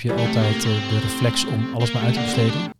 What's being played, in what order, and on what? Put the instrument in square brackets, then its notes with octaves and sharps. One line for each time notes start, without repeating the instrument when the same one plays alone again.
[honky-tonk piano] E3 G3
[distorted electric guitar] A3
[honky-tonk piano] A2 C3
[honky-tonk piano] A2 C3 [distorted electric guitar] A#3
[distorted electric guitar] C4
C4
A#3
[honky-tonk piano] A2 C3 [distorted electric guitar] A3
[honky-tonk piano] A#2 D3 [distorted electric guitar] A#3
[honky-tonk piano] D3
[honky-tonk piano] A2 C3 [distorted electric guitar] C4
[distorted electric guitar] D4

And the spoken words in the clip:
je altijd de reflex om alles maar uit te besteden.